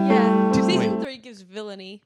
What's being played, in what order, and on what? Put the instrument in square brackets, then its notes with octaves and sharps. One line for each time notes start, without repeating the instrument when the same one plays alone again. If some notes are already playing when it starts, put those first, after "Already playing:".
Already playing: [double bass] G3 [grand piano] E4
[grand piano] A3
C4